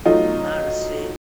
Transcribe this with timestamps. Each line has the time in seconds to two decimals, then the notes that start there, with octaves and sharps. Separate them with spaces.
0.05 F#3 A3 D#4 F4